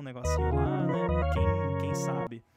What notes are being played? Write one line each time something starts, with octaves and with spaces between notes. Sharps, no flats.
D#2 B4 D#5
F#4 A#4
C#3 F4 G#4
D#4 F#4
F3 D#4
B4
A#4 C#5
D#2 B4 D#5
C#5 F5
F#2 A#4 C#5
C#3
F3